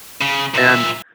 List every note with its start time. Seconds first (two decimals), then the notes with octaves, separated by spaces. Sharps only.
0.21 C#3
0.55 A#2 E5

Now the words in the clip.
And